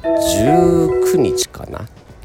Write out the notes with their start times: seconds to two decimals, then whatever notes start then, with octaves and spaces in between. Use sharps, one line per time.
0.04 E4 B4 E5
0.15 D#5
0.25 D#5
0.36 E5
0.46 F#4 B4 F#5
0.89 F#4 B4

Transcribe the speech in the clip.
19日かな。